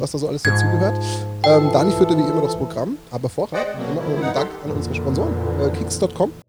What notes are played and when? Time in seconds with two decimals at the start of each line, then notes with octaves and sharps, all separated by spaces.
0.45 G#2 F3 G#6
1.44 E3 F3 A4 G5
3.54 G#4 C5 D5 D#5 F#5 G5
3.65 G#3
3.77 B2 F#3 A#3
3.98 D#3 F3 E4
4.21 G2 D#4 F#5
4.35 G4 A4 C6
4.64 F2 A#2 D3 E3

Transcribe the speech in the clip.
was da so alles dazugehört. Ähm, Dani führte wie immer das Programm, aber vorher, wie immer, ein Dank an unsere Sponsoren, äh, Kicks.com